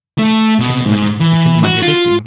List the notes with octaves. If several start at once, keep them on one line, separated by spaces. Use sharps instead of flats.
A3
B2
G#2
E3
F#4
F4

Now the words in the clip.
Wie findet man die, wie findet man die richtigen?